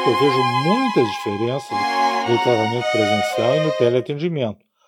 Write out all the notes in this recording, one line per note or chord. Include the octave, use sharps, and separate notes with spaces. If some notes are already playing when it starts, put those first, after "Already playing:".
Already playing: C4 F#4 G#5 C6
A#3 C#4 F#4 G#5 C6
F#5 A#5
D#5 F#5
C5 D#5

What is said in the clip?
que eu vejo muitas diferenças do tratamento presencial e no teleatendimento,